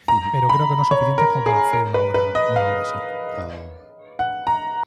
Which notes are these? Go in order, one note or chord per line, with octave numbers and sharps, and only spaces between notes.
A#5
B5
C#5
A#4
G#4
A#4
B4
B4
D#5
F5
F#5
A#5